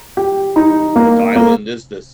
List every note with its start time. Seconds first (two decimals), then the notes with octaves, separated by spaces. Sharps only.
0.17 G4
0.56 D#4
0.96 A#3
1.36 A#3